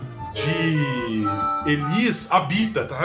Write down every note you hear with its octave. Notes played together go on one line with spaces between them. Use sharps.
A5
D#4 G#4 A4 C#5
B4 C6
D4 G5 E6
A4 F#5 D#6